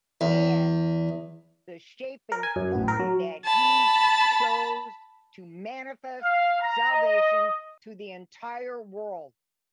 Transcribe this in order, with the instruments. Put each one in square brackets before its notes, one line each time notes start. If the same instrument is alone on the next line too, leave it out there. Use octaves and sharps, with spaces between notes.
[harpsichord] E2
[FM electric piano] A#4
G#5
F#2
A1
A#4
F#3
[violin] A5 B5
[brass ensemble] F5
A#5
D#5